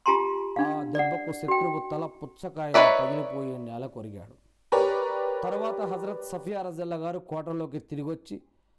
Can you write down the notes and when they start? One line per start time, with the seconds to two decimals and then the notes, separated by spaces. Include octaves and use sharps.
0.06 F4 G4 G#5 A#5 C6
0.56 D4 F5
0.95 D5 F#5
1.48 F#4 G5
2.74 D#4 B4 C#5 D5 E5
4.72 G4 A#4 B4 C#5 D5